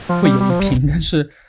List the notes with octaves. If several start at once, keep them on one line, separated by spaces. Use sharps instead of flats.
F3
G3
G3
F3
G3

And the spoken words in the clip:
会有一拼，但是